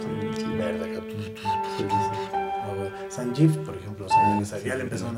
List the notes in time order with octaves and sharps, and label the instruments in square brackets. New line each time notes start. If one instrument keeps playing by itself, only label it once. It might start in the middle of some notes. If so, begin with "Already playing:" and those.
Already playing: [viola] A3
[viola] G3 [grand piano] A5
[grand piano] A5
[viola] G3 [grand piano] G5
[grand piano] A5